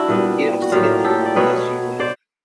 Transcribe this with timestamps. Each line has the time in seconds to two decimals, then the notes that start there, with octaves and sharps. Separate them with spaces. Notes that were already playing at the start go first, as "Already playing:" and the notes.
Already playing: D4 E4 F#4
0.08 A#2 G3 B3
0.62 F#4
0.72 A2 F#3 A#3 F4 G4
1.04 G4 A4
1.25 D5
1.35 B2 F#3 B3 B4 C#5
2.00 C5 D5